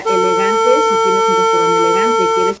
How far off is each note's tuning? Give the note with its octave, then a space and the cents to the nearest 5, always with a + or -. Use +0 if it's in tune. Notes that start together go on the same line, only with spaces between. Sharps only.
A4 +35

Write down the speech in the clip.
elegante si tienes un restaurante elegante, quieres